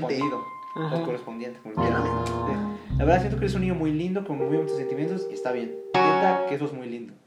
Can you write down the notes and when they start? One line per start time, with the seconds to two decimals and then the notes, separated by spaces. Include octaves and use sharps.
0.21 C6
1.77 E2 A#2 F4
2.48 G#3
2.90 C2 D3
4.40 G4 A#4
5.94 F#3 C#4 F#4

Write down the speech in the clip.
correspondido Ajá. o correspondiente, como lo Bien, quieras la llamar. Sí. La verdad siento que eres un niño muy lindo, con muy muchos sentimientos y está bien. Neta, que eso es muy lindo.